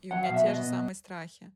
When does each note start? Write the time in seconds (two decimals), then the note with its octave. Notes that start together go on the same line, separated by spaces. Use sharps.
0.11 F#3 F#5
0.24 F5
0.29 B2
0.34 E5
0.46 B3 D#5
0.65 B2